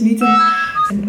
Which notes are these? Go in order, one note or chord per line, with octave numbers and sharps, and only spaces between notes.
F#5 E6
G#6
D#6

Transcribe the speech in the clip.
niet een een,